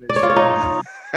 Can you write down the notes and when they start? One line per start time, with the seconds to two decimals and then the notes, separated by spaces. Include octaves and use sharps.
0.09 D5
0.16 C#5
0.23 F4
0.30 C#5
0.36 D#4